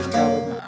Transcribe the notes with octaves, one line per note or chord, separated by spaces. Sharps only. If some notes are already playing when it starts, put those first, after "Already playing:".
Already playing: F#2
A#3